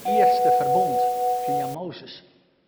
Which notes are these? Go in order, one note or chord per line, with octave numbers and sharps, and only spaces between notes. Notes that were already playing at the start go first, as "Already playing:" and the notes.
B4 F#5